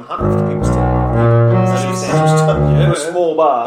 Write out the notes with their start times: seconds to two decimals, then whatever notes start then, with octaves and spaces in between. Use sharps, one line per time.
0.19 G#1
0.60 B1
1.13 A#2
1.48 F#3
2.08 D#3
2.53 D2